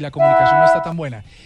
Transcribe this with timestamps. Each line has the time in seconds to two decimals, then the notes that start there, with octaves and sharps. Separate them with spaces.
0.19 E4 E5 F#5